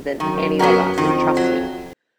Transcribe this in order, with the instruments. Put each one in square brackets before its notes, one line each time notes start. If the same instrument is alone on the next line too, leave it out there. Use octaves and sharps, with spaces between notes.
[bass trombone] F#2 [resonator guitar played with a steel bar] D#3
[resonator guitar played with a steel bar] F#3 B3 F#4 A#4
[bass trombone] F2 [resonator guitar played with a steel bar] D#3
[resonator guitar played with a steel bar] F#3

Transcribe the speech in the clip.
than any of us, trust me.